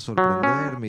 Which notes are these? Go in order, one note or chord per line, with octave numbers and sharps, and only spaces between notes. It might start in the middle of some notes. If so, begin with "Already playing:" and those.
F#3
C#4